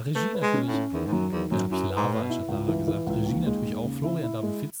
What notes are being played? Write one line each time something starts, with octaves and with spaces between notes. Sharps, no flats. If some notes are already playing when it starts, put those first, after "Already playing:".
A3 B4
B4
G#3
C#4
A2
C#4
E2 D#3
G#2
F#2 F#3
E2 D#3
F#2 F#3
F#2 E4
B4
G#2
A2 B4
B2
E4
C#2
E3
E3
C#2
D#2
G#3
D#2
C#3
E4
E4
G#3